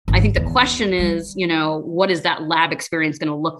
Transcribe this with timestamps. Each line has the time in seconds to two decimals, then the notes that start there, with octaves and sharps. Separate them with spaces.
0.08 G#1
0.36 E2
0.99 G3